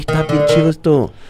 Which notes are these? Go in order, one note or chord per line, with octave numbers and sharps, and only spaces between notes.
D#3
D3
D#3